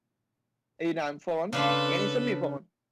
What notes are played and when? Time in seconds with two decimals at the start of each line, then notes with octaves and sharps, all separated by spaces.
1.53 C#3 D4 A4 B4 C6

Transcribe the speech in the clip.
إي نعم فرن. يعني نسميه فرن.